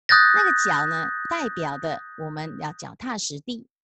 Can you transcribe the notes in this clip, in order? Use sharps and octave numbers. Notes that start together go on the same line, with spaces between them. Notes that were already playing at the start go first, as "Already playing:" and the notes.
D#6 F#6 G6 A6 A#6